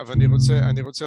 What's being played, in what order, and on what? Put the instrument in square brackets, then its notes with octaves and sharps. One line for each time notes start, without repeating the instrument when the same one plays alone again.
[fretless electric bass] C2 A2 C3